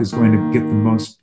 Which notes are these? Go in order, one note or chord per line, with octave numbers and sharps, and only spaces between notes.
D#3
A#3